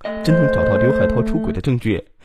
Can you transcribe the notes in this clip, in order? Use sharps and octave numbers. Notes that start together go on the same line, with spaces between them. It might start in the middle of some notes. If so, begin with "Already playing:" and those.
A3 D#5
C5